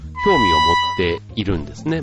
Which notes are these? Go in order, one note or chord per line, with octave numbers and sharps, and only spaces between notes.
B5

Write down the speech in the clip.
興味を持っているんですね。